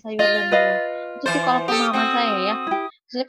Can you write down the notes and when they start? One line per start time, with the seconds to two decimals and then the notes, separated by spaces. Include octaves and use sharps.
0.19 F4 D#5 A6
0.51 B4 D#5 F5
1.26 E3 C5 A6
1.68 G4 A4 D#6
1.93 C4 F#4
2.67 E4 G4